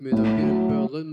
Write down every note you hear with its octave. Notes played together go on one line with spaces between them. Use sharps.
A2
F#3